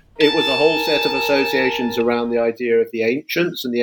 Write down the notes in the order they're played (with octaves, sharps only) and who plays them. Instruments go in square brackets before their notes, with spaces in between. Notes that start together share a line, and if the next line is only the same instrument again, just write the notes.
[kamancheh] A#4 G#5 [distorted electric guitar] A5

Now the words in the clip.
It was a whole set of associations around the idea of the ancients and the